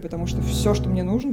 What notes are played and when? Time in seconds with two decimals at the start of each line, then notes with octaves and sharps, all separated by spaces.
0.14 C#2 B2